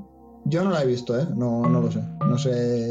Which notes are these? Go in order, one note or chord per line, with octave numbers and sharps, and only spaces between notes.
E3
D3